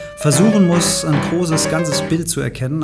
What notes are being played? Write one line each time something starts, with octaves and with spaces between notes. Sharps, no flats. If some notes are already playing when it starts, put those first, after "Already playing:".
Already playing: D5
D#5
D2 C3 E3 D5
D5
C#5
G#1 G2 E3 G3
G#1 G2 E3 G3
F#2 D#3 G3 D5
C#5
C5
F#2 D#3 G3 C#5